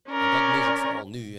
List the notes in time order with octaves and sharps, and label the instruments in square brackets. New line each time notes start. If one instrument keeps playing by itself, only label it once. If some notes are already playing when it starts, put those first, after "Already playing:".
[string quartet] C#4 A#4 D5